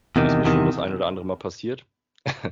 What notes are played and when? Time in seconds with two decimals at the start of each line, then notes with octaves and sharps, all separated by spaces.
0.16 E2 C3 D#3
0.45 E2 C3 D#3